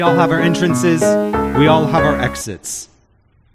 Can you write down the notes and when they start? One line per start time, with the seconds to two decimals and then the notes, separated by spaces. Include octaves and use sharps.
0.06 C#3 B4
0.38 G#3 C#4
0.69 B2
1.01 G#3 D#4
1.33 C#2 A4
1.55 A4
1.65 B2 G#3
1.98 C#2 C#5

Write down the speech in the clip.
all have our entrances, we all have our exits.